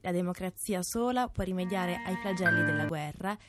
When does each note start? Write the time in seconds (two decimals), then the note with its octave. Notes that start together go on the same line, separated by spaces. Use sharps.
1.60 A#3
2.46 A2 D4 G6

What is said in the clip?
La democrazia sola può rimediare ai flagelli della guerra.